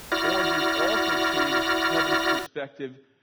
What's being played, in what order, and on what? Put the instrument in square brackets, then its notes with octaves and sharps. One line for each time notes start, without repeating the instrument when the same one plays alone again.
[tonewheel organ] E4 F#4 D5 F6 A#6